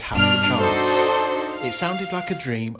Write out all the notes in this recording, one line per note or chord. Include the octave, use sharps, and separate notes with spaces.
G2 B2 D4 F6
D4 D#4 F#4 A4 C5
F5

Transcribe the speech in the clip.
have the chance. It sounded like a dream